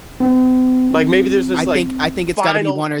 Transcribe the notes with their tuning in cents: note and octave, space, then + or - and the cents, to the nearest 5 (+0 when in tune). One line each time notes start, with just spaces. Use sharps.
C4 -45
C4 -10